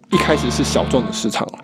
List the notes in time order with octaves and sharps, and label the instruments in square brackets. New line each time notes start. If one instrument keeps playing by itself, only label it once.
[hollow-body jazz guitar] D2 C6 [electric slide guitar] F3 B3 F4 [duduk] A3